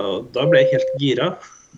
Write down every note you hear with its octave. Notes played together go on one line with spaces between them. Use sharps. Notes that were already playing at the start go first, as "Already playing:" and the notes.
C5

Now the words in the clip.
da ble jeg helt gira.